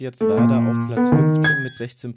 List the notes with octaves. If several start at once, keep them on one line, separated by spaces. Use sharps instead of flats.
A3
A#2
B3
D#3
G#6